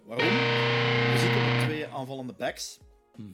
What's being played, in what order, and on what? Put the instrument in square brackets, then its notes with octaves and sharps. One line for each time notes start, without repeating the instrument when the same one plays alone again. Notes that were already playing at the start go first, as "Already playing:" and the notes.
[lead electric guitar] B2 A#4